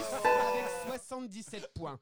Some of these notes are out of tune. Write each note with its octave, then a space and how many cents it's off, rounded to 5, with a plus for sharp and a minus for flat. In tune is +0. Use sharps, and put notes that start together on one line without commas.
B4 +0 A5 +0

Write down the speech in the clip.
avec 77 points.